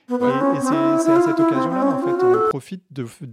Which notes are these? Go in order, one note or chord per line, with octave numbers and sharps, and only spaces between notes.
B3
B3
C4
C#4
C4
E4
E4
F4
E4
E4
C4
C4
C#4
C4
F4
F#4
A4